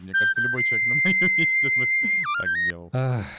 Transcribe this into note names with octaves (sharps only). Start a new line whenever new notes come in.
G6
G6
C7
D6
F6
G6
A#6